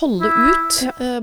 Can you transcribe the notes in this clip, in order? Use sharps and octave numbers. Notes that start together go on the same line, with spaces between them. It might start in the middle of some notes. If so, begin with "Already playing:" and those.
E4